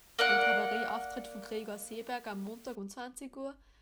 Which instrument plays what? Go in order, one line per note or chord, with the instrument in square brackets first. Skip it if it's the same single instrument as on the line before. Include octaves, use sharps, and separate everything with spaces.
[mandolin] A#3 D5 F#5